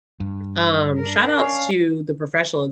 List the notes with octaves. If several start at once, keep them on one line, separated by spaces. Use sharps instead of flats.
G2
D4 A#4
C#4 D4 F5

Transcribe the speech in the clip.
um shout outs to the professionals.